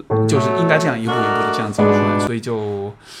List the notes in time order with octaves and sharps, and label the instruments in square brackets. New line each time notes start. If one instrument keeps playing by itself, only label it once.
[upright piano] A2 A3
[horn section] B2 F#3 A3
A3 D4 F#4 A#4 D#5
[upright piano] G#2 G#3 [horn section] B2 G3 B3 D4